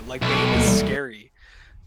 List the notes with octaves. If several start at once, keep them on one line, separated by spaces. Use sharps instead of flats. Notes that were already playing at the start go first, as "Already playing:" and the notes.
B1
D2 A#3 A4 E5
E3 G3 D#4 A4